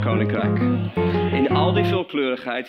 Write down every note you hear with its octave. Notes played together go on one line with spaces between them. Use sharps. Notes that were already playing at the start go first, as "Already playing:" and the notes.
Already playing: G#2
F#3
G#3
A3
G#2 F3 G#3
B3
F#2 F3 A4
G#4
G#4
G#2 F3 F#4
F4